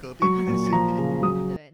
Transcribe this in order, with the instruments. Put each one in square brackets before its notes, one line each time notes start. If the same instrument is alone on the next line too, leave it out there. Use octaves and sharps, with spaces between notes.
[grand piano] F#3 C#6
A#2
F3 A#5
C#3
F#3 D#6